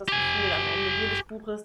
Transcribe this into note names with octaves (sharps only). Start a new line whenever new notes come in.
G4 G#5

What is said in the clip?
das Gefühl, am Ende jedes Buches,